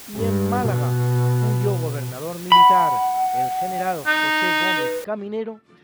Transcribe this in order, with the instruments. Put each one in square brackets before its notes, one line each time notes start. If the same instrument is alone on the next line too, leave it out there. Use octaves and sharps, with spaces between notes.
[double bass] G2
B2
[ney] F#5 [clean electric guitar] B5
[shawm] D#4
[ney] B4